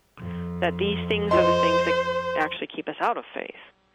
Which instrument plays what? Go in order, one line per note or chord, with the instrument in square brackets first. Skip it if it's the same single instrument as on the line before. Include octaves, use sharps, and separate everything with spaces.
[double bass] F2
[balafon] F4 D#5 [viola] C5 [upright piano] C6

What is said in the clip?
that these things are the things that actually keep us out of faith.